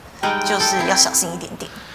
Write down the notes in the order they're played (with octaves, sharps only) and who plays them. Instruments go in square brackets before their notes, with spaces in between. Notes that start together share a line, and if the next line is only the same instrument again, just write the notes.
[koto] G3 G#3 D#4 [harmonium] G5
[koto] A4
C4 E4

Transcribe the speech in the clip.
就是要小心一点点。